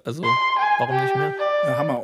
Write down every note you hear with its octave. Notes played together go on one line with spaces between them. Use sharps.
C6
G#5
G4
D5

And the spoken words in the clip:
Also warum nicht mehr? Ja, Hammer.